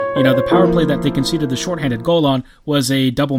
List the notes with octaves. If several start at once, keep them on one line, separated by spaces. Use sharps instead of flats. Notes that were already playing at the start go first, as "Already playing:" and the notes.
Already playing: C#5
C5
C#5
C5
F3 A#3 E4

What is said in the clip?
You know, the power play that they conceded the shorthanded goal on was a double